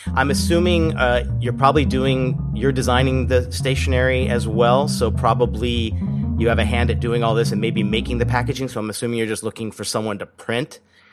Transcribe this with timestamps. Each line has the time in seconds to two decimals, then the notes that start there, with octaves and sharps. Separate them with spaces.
0.06 E2 F3
0.22 E2
0.29 G3
0.37 E2
0.52 E2 G#3
0.68 E2
0.83 C3
0.99 C2
1.14 C2
1.29 A#2
1.45 C3 A#3
1.60 C3
1.76 E2
1.86 G3
1.91 C#2 G#3
2.06 C#3 F3
2.22 C#3 E3
2.37 C2 F3
2.53 C2 G#3
2.68 C3 C4
2.84 E2 A#3
2.99 C#3 C#4
3.14 E2 C4
3.29 F2
3.45 F2
3.60 C#3
3.76 E2
3.91 C#3
4.07 E2
4.22 C#3 G#3
4.38 C#3
4.52 C#3 G3
4.68 C3 G3
4.83 C3
4.99 E2
5.15 C3 F3
5.30 C3
5.45 C#2
5.60 F2
5.76 F2
5.91 F2
6.01 G3
6.06 C#3 G#3
6.22 E2 A#3
6.37 C#3 A#3
6.52 E2 G#3
6.69 E2
6.83 C#3
6.99 C#3
7.15 C#3
7.30 C#3
7.45 C3 G3
7.61 C3 E3
7.76 C3 G3
7.91 C2 G#3
8.00 C4
8.07 C2 C#4
8.22 A#2 C4
8.38 C2